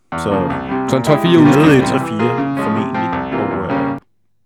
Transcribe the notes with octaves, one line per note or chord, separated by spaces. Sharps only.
E2
C#3 F3 A#3
C2
C3 G3
A#2
G#3 E4 G4
C3
G3 A#3 C#4 F4
C2
C3 G3
E3
A#3 F4 G#4
C#3
F3 G#3 C#4
C3
F3 C4
C2
C3 E3 A#3 F4
E2
C#3 G3 A#3 C#4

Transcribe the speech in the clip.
så Så en 3-4 vi er nede i udskiftninger. 3-4 formentlig, og øh,